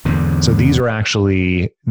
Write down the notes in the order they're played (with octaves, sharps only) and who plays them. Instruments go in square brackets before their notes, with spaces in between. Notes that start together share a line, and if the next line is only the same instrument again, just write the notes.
[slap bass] E2 G#2 D3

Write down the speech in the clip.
So these are actually